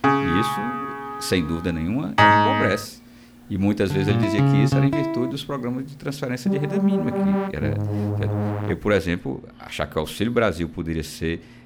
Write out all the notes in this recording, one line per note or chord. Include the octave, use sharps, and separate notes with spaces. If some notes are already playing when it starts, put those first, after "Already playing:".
C#3
G#2
D3
A#2
E4
C#3
C#3
E4
G3
G#2